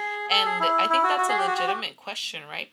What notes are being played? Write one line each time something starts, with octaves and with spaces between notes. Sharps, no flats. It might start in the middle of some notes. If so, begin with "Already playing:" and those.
Already playing: G#4
A4
G#4
E4
E4
F#4
F#4
G#4
G4
F#4
F#4
G4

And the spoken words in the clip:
And I think that's a legitimate question, right?